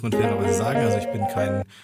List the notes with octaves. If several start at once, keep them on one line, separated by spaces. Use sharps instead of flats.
G#3 C#5
A#3
G#4
G4
A#3 G#4
C#5
A#3 D#5
C5
C#5
G5
C4 D#5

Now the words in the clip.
man fairerweise sagen. Also ich bin kein